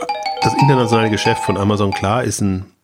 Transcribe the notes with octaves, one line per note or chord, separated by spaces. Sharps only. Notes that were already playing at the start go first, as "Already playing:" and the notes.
Already playing: B4
G#5
D#5
G5
B4
G5 A5
G5 G#5 A#5
B4
G#5
D#5
B4 G5 A5
E5
B4
G5 G#5